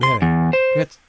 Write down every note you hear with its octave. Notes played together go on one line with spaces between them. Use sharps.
C6
E2
C5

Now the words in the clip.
네. 네. 그게